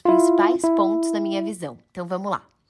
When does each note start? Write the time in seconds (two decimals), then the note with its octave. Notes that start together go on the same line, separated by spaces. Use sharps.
0.05 E4 F4
0.64 E4